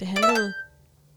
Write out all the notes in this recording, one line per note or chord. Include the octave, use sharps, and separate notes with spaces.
D5
E5
A5
G6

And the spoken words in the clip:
det handlede